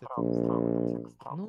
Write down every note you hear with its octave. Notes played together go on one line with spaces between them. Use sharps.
A#1